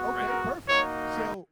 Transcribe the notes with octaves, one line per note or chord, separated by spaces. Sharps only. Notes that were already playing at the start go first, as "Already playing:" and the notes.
Already playing: G#3 B3 F#4
A#4
A#3 D#4 F#4 C#5